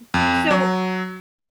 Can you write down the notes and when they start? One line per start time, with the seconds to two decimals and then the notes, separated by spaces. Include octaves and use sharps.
0.14 F2
0.51 F#3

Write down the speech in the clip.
so